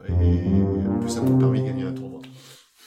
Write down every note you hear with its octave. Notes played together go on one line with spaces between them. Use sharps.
F2
G2
A#2
C3